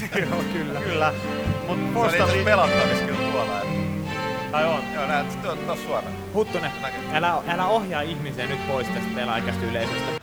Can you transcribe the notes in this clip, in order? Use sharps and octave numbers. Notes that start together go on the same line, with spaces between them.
G2 D3 A3 C4 A#4
G2 D3 A3 C5
D3 A3 C4
C3 D#3 G3
F#2 D3 F#3 A3 C5
G2 F#3 A3 C4 D5
A2 A3 C4 C5
F#2 D#3 G3
A2 G3 C4 A4
C3 G3 A#3 G4
C3 F#3 A3 C4
D3 G3 A#3 F#4
F#2 D#3 G3
A2 F#3 A#3 G4
A2 G3 C4
D3 A3 C4
F#2 D3 A3
F#2 F#3 A3 G4
G2 F#3 A3
F#2 F#3 A#3
C3 D#3 A3 C4 A#4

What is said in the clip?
Joo, kyllä. kyllä. Mut Se oli Force itse pelattavissa kyllä tuolla. Että, Ai on. joo, näet, to- tossa suoraan. Huttunen, Näkee. älä, älä ohjaa ihmisiä nyt pois tästä pelaajakästä yleisöstä.